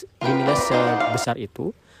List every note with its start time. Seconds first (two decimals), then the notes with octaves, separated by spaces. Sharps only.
0.21 F4 A#4 B4 G5
0.46 C4 B4 D5 F5 A#5
0.71 D4 D#4 F4 C5
0.87 F#5
1.00 F5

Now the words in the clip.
dinilai sebesar itu.